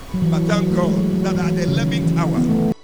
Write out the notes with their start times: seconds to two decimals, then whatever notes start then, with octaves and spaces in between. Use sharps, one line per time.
0.14 F#3
0.22 E3
0.52 F#3
0.71 A3
0.83 G#3
0.97 F#3
1.13 F#3
1.35 F#3
1.43 E3
1.68 C#3
1.73 D#3
2.04 E3
2.37 B3
2.49 A3